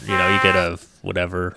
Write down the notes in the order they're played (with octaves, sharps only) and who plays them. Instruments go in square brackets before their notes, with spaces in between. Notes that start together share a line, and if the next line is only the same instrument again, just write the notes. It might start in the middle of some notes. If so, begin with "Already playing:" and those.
[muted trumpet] C4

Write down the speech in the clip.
You know, you get a whatever.